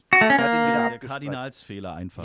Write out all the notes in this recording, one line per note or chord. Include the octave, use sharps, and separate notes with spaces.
F#4
A3
C#4
A#3